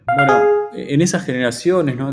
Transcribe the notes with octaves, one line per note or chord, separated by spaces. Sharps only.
F5
F5
G#4